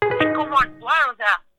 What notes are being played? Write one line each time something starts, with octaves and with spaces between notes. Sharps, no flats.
G#4
B4
D#4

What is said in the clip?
Es como actuar, o sea,